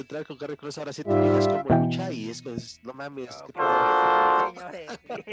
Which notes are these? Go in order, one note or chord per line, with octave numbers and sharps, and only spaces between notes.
G#2 G3 F4 E5
B2 E3 G5
A#3 D4 F4 F#4 A4 C5